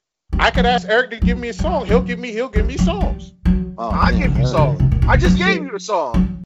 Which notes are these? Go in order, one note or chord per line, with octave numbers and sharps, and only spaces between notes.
G3
F#3
F#3
G3
F#3
F#3
G3
F#3
G3
F#3
F#3
F#3
F#3
D3
C3
D3
C3
A#2
A2
C3
F#3
F#3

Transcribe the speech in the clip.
I could ask Eric to give me a song. He'll give me he'll give me songs. Oh, I man, give you hell songs. yeah. I just gave Shit. you a song.